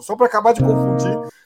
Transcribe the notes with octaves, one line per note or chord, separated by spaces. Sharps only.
C3 A#3 D#4